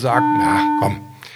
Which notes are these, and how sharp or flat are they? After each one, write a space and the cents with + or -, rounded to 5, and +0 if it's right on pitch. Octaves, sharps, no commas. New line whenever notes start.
D4 +30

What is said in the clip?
sagt, ja, komm,